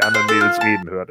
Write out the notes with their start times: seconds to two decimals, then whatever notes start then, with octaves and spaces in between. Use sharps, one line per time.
0.02 F#6
0.14 C5
0.28 A4
0.41 F4
0.61 A5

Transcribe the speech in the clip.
anderen Mädels reden hört.